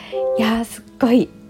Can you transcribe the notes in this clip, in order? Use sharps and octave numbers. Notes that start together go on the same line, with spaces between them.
G4 C5